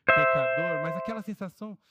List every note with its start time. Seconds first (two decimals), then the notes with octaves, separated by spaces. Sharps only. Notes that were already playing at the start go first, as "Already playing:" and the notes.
0.09 C5 E5